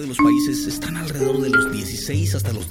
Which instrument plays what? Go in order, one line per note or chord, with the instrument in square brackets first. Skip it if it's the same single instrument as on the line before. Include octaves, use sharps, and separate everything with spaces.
[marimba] D4
[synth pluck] C4 G4 G#4
[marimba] F6
[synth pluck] G2